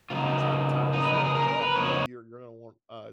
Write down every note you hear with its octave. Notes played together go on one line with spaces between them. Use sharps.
C#3 F#3 A#3 D#4 F4
D#4
B4
A#4
G#4
A#4
A#4
B4
F2 C#3 F#3 A#3 D#4 C#5